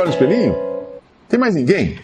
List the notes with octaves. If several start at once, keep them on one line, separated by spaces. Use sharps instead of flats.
F#2 C#4 B4 C5 A5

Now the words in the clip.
olha no espelhinho, tem mais ninguém?